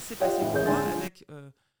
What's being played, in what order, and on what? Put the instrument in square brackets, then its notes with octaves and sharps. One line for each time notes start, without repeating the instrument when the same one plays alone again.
[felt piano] F4 G4 C#5 D#5 F#5 G5
A2 E3
G#1 C#3 C#4 G#4 C#5 G6
G#2 D3 D4 G#5 C6 A6
F3